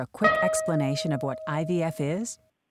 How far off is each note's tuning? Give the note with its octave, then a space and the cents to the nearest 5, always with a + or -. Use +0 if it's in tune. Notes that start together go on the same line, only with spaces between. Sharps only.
D#5 +25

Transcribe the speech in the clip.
a quick explanation of what IVF is?